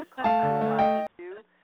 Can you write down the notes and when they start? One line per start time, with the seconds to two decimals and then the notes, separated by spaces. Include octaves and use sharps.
0.24 A3 F5 A5
0.43 D3
0.61 A3
0.79 A3 D#5 G5